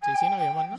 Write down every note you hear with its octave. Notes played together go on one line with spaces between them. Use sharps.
G#5
G5
G5
G5